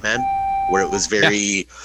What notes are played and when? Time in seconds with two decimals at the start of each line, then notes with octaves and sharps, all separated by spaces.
0.16 G5
0.94 A#5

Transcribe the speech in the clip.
Man, where it was very